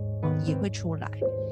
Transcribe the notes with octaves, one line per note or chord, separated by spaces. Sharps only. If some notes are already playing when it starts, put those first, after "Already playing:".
D#3 B3 B4
C4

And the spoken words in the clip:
啊，也会出来。